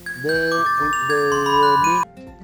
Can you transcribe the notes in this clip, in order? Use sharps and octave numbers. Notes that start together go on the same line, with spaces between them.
G#6
G6
D6
A6
F7
G#6
C6
B5
F#6
D#7